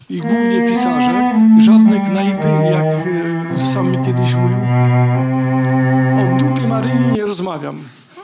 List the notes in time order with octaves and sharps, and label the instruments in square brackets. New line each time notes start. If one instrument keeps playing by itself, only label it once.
[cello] A#3
B3
A3
G3
D#3
E3
C3
B2
B2
C3
C3